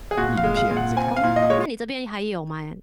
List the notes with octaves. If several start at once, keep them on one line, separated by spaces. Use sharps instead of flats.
G#4
A#2 F#4
F5
G#3
F5
A#2
F#5
C4 G#5
F5
A#2
D#5
G#3 C#5